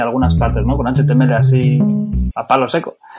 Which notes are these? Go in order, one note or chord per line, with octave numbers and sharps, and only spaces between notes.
E2
B1
D3
C3
D3
G#3
B1